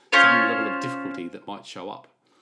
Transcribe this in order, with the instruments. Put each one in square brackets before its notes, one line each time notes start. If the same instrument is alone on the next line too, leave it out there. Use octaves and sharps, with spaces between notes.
[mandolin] C#4 F4 C5 C#5